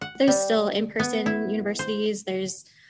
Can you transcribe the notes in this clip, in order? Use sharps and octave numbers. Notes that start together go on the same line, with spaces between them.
F#5
G3
B3
E4
C5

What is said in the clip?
There's still in person universities, there's